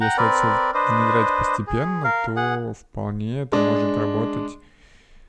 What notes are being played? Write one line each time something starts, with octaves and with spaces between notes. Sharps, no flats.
F#5 G5 A#5
C4 A#4 B4 D5
D4 B4 C5 D#5
G#4
A#4 F5
G#4 F#5
G#3 D4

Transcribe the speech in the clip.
если это все внедрять постепенно, то вполне это может работать